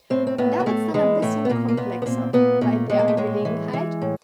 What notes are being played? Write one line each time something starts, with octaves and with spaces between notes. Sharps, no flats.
A2 C4
C4
A2 B3
A#3
A2 A3
E3 G#3
A2 A3
B3
A#2 A#3
A#3
A#2 B3
B3
A#2 C4
A#2 B3
A#2 A3
A#2 G#3
A#3
A3
A2 G#3
E3
E3
A2